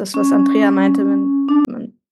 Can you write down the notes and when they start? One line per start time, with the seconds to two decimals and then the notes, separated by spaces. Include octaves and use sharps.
0.14 C#4
1.49 D4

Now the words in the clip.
das, was Andrea meinte, wenn man